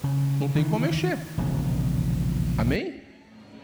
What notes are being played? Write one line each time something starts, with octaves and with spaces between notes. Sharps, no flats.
C#3
D#3 E3
E1 A#1 D#2 C#3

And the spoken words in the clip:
não tem como encher. Amém?